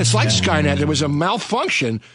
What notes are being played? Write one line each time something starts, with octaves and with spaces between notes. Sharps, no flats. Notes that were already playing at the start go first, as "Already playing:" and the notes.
Already playing: A#2
F#2